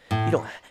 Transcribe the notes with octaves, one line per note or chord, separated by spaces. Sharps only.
A2